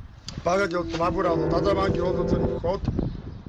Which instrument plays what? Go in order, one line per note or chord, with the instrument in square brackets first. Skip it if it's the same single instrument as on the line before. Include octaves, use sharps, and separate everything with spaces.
[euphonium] E4
[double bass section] E2 D3 D#3 [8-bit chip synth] F4 G4 B4
[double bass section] D2 F3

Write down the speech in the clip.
págateľ to nabúral do Tatrabanky, robil celý vchod,